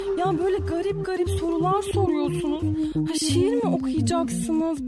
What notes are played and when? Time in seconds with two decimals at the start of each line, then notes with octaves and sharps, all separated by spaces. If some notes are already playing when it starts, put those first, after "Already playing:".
Already playing: G4
0.25 D#3
0.58 F2
0.92 D#3
1.17 F4
1.26 F2 G4
1.49 G4
1.60 D#3
1.71 G4
1.93 G2 F4
2.28 D#3
2.62 G2 D#4
2.95 D#3 D#4
3.22 D#4
3.29 G#2 C#4
3.63 F3 C4
3.97 G#2 A#3
4.12 C4
4.25 A#3
4.31 F3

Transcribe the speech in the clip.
Ya böyle garip garip sorular soruyorsunuz. Ha şiir mi okuyacaksınız?